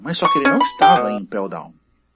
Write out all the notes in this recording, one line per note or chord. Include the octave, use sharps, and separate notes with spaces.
C#6
C#4
B5
G4
B2